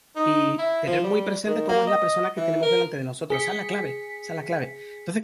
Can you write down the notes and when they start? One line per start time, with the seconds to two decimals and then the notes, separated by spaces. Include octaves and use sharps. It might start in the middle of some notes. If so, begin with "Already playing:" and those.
0.16 D#4
0.59 E4
0.87 F3
1.04 G3
1.46 D#3
1.69 A#3
1.87 D#5
2.37 E3
2.62 A#4
3.30 G#4 B6 C#7